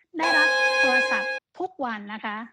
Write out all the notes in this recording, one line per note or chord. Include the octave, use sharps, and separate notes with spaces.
C5 G#5